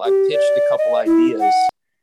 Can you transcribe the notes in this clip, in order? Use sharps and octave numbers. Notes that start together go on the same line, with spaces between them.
G4
D5
D#5
E4
F#5